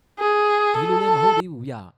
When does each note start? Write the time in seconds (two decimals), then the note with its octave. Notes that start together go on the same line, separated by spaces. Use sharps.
0.19 G#4
0.74 A4